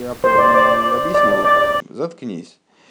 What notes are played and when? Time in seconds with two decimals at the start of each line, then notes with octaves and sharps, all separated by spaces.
0.24 C5
0.38 D5
0.54 D5
1.14 D5
1.45 D5